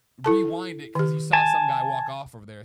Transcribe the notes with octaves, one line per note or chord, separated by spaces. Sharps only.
E4 A4 A5
D#3 G4
G#5 A5